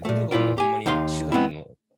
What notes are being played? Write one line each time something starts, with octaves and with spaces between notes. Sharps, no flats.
A#2 A3
A#2 E4 F4 A#4
G4 G#5
D#2 D#4 F5 C6
G#3 B3 C4 E4